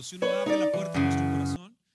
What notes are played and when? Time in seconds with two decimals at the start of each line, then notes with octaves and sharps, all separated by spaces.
0.22 B4 C#5
0.46 D#4 D5
0.73 E3
0.94 F#2 C#3